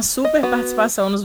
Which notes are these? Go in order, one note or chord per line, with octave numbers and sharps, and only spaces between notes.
D#5
B3 F#4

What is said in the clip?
super participação nos